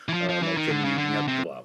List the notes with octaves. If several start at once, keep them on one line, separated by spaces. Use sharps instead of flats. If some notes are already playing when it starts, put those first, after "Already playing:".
E3
F3
F3
E3
D#3
D3
C#3
D3
C3